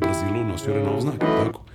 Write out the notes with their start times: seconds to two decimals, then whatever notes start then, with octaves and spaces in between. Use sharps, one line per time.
0.02 E4 G4
0.59 C#3
0.84 A1
1.21 F#2 D#3 E3 A3 B4 D#5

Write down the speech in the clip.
Brazilu nosio Renault znak, je tako?